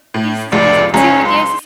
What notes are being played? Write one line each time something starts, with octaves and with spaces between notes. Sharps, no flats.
A2
F1 C#2 A2 D5
F#1 C#2 C#4 A#5
C6